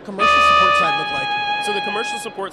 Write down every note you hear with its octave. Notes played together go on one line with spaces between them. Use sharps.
D5 D#6
G#5